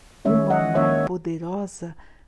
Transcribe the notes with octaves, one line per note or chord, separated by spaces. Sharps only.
D#3 G#3 C#4 C#5 E5
D#5 F#5
D#3 A#3 C#4 C#5 E5